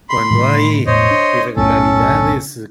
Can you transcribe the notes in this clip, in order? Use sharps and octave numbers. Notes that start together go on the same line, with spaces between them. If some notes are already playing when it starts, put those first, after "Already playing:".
B5 C6
A2 D#3 G3
E1 A2 C5 C#5 D#5
D4
B1 F#2 A2 C#4 A4